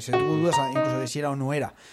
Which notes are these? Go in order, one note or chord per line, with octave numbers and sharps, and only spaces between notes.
F#4
A#5
D#4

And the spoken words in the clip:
Se tuvo dudas incluso de si era o no era.